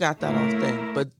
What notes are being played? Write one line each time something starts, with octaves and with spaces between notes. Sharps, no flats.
A2 A3 A#3 E4 A#4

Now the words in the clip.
got that off then. But